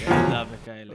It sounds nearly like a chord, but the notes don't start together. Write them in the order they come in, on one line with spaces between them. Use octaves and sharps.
F3 E2 F#3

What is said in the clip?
תודה וכאלה.